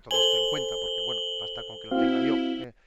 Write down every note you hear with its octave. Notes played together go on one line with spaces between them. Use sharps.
A4 C5 G#5 F#7 G7
C4 E4 F#4 F5